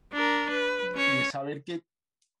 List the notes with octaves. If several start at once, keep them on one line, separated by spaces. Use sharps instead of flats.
D4 A#4
B4
C#4 C#5